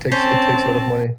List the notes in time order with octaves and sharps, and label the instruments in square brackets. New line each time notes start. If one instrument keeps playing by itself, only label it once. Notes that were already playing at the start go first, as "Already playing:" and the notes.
[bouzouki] A3 C#4 C5 [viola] C4 A5